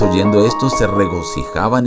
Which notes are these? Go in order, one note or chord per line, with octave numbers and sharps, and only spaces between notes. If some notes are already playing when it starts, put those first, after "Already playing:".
G#3 D#4 A#5
C#6
A#5
C#6
C#6